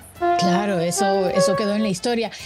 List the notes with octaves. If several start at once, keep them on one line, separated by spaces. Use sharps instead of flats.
F4
G4
C#5